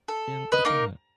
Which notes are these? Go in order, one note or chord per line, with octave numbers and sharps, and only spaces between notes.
A4
B4 D#5
A#3 D#4 A#4